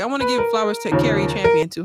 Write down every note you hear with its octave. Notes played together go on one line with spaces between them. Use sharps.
B4
A#4
D#2 C#3 F3
A#4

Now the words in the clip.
I want to give flowers to Cari Champion too.